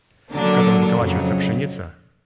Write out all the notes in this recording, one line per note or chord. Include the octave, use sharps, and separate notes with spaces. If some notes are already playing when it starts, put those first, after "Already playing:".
D3 F#3 A#3 D4
F2 C#3 F#3